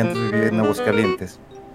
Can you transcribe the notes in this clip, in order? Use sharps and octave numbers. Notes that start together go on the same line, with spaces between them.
F3
G4
G#3
F3
D4
B3
A#4
F#4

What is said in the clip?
antes vivía en Aguascalientes,